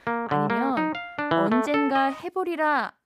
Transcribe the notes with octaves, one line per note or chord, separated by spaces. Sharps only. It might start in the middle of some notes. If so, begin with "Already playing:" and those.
A#3
D3
A#3
D#4
F5
D4
E3
A3
A4
D#5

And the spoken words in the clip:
아니면 언젠가 해보리라